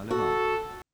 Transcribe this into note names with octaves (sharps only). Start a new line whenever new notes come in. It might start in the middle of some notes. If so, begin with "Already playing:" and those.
F#4 A4